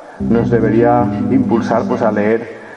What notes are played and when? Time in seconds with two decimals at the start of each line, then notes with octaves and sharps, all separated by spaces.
0.20 C2
0.40 B2
0.60 D4
0.80 D4
0.99 G#2
1.19 B3
1.39 G3
1.58 B3
1.78 G3
1.97 G3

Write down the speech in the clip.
nos debería impulsar pues a leer